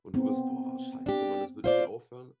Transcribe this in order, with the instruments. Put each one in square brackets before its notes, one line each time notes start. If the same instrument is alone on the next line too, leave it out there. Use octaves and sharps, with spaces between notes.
[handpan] B3 C4
[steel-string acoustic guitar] D4 G4
F4 C5 D5